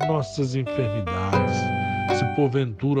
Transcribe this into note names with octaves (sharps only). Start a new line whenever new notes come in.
E5 F#5
D4
A#3
G2 B2 F#3 G#4 B4 C5 G5
D4 F#4 F#5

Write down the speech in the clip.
nossas enfermidades. Se porventura